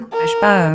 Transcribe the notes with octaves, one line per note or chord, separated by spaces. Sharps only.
A#4